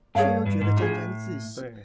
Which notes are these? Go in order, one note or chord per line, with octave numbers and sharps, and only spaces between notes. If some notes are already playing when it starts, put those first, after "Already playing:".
G2 G#4 C#5 F5 A5
G2
G#2
A2 D4 F4 G#4